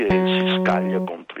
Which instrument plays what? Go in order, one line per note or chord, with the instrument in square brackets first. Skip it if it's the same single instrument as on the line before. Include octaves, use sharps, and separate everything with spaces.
[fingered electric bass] F#3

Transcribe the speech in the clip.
e si scaglia contro